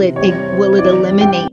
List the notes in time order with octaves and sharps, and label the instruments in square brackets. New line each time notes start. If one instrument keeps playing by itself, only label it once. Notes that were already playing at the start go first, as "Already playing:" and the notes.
Already playing: [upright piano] C3 E3
G3 C#5
C4
E3 D5
G3
G5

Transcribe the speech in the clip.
it, it will it eliminate